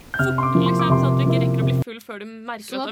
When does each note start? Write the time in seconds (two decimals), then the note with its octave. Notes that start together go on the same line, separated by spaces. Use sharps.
0.14 G6
0.19 C3 F6
0.38 C6
0.43 D6
0.55 F3 A#3 E4
0.66 C6
0.79 D6
0.90 C3 C6
1.26 F3 A#3 E4
1.62 C3